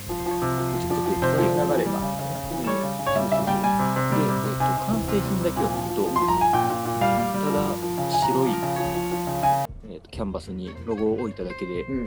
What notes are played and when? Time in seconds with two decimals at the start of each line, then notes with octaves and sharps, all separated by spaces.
0.09 F3
0.26 F3
0.42 C3
0.58 F3
0.74 F3
0.90 F3
1.06 F3
1.22 C3 C5
1.38 F3
1.54 F3
1.70 E3
1.86 G3
2.02 C#3
2.19 C#3
2.35 C#3
2.51 E3
2.66 G3 C#5
2.83 C#3
2.99 C#3
3.06 C#5
3.15 G3 E5
3.32 C#3 E5
3.47 G3 G5
3.63 G3 G#5
3.79 C3
3.96 C3
4.12 G3
4.29 C3
4.44 C3
4.60 C3 G#5
4.77 C3
4.93 E3
5.08 C3
5.25 G3
5.41 C3
5.56 A#2 G#5
5.73 F3
5.89 F3
6.05 F3
6.16 C6
6.21 F3
6.28 A#5
6.37 F3 G#5
6.53 A#2 G5
6.70 A#2
6.85 A#2
7.01 G3 F5
7.18 G3
7.34 G3
7.50 F3
7.66 F3
7.82 F3
7.98 C#3
8.13 C#3 G#5
8.22 A#5
8.31 F3
8.46 F3
8.63 C#3
8.78 F3
8.95 F3
9.11 F3
9.27 C#3
9.43 C#3 G#5